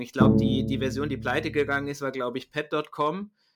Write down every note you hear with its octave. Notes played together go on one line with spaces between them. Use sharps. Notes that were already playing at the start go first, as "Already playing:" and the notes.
C#2 A2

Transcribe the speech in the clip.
Ich glaube, die, die Version, die pleite gegangen ist, war, glaube ich, pet.com.